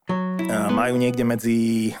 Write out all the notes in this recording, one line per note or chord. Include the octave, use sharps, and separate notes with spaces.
F#3
E4
B3